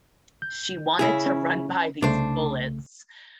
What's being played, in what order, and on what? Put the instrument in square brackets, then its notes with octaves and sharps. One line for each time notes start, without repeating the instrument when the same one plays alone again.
[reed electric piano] G6
[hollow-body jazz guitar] C#3 E4 G#4
[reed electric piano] C#4
[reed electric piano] C2 C#3 A3 [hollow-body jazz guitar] D4 C5